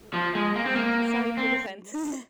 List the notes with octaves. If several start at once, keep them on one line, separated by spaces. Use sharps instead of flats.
F3
G#3
A#3
C4
A#3
C4